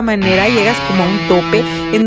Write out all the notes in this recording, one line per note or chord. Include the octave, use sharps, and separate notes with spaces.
A2
B2
D3
C#3
F#3
E3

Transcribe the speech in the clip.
manera, llegas como a un tope en